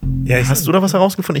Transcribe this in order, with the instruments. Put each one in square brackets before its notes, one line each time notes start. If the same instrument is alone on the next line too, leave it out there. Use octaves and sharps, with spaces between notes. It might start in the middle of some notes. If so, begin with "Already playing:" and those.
[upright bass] F1